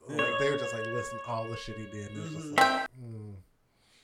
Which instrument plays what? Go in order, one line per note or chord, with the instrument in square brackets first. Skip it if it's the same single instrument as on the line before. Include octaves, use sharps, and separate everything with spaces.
[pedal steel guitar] C#5
[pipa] C4 G5 [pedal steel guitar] E5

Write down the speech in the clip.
Yeah. Like they were just like "Listen, all the shit he did, and it was Mhm. just like, mm.